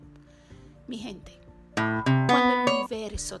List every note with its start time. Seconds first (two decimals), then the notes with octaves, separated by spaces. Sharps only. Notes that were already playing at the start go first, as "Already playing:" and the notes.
1.77 A2
2.06 C3
2.29 B3
2.67 C#5